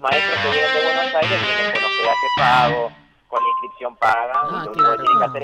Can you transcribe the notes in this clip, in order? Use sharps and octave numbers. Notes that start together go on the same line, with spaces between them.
G3
G2
C4
A2
G#3
G4
B5
D2
C6
B6
D6
E6
D#6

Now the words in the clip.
maestros que vienen de Buenos Aires vienen con hospedaje pago, con la inscripción paga, Ah, y lo único claro. que tienen que hacer